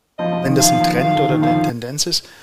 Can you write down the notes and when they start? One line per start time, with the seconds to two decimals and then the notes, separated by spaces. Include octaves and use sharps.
0.19 F3 D#5
0.32 F3
0.46 D#3
0.60 F3 F5
0.81 F3
1.01 D#3 F5
1.15 D3
1.29 D#3
1.42 F3 F5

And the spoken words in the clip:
Wenn das ein Trend oder eine Tendenz ist,